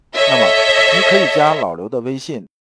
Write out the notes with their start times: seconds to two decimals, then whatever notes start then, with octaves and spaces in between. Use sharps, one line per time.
0.14 A4 C#5 D#5 E5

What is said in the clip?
那么你可以加老刘的微信。